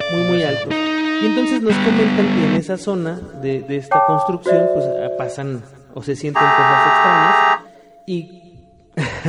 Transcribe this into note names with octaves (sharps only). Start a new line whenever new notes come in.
D5
D#4
G3 B3
C#5 G5 A5 D6
F#4 C5 D5 E5
A3 G4 G#4 A#5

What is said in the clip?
muy muy alto. Y entonces nos comentan que en esa zona de, de esta construcción pues ah, pasan o se sienten cosas extrañas y